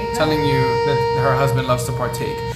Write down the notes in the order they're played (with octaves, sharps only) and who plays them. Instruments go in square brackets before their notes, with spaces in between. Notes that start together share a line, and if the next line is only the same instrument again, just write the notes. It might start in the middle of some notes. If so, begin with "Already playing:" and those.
Already playing: [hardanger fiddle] A#4
A#4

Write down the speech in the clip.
you telling you that her husband loves to partake.